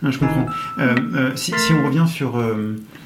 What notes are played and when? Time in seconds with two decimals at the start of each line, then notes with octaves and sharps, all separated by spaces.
0.20 G1 D#3 E3 D#4 G#5
0.47 E6
1.52 A3 A#4 C6 F6 A6 B6